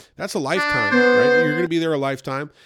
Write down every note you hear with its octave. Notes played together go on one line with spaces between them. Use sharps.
D4
B3 C5